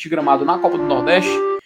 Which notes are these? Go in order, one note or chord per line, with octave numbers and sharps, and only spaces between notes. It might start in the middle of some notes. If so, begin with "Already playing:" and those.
F4
D4
G4